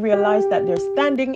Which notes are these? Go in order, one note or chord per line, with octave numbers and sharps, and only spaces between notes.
G4